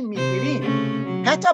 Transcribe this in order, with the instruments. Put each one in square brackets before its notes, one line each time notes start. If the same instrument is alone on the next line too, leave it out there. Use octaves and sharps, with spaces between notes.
[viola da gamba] C3 C5
C#3 A3 C#4
F#3